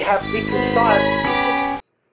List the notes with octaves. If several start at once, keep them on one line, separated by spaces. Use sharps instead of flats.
G#1 D6 B6
B3 C5 B5 B6
C#5 G#5
B3 C#4 G4 D6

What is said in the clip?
have reconciled the differences.